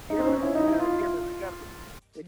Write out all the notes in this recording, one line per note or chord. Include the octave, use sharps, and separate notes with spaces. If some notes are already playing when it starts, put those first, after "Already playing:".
D#4
C4
C#4
E4
D#4
E4
F4